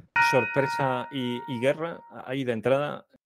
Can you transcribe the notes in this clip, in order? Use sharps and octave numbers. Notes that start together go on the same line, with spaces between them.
A#5 F6 F#6 A#6 D7 D#7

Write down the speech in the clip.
sorpresa y, guerra, ahí de entrada